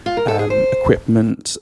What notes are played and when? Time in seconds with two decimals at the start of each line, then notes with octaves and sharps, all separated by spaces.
0.06 F4
0.17 A#4
0.28 A4
0.39 G#4
0.50 C5